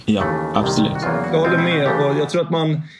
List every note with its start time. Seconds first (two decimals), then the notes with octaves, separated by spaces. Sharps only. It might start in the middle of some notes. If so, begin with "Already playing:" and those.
0.20 D#2 C#3 E3 A3
0.62 C2 C3 D#3
0.95 F#4
1.02 E2 C#3 F#3 A#3 F4
1.24 F#4
1.45 B2 G#3 C4 F4
1.58 E4
1.71 F#4
1.86 C#3 E3 A3 D4 G4